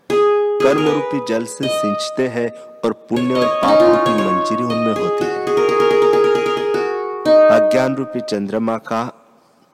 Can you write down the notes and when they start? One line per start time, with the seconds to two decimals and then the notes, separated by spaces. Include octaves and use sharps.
0.10 G#4
0.60 G#4
0.70 G#4
0.78 A#4
0.86 B4
1.63 D#5
3.16 C#5
3.35 D#5
3.42 C#5
3.63 C#4
3.68 D#4
3.80 F4
3.93 F4
4.06 C#5
4.18 C#5
4.70 D#5
4.96 G#4
5.21 F#4
5.47 G#4
5.57 A#4
5.69 G#4
5.80 A#4
5.91 G#4
6.02 A#4
6.13 G#4
6.24 A#4
6.35 G#4
6.46 A#4
6.57 G#4
6.74 F#4
7.25 D#4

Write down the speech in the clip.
कर्म रूपी जल से सिंचते हैं और पुण्य और पाप रूपी मंजिरी उनमें होती है। अज्ञान रूपी चंद्रमा का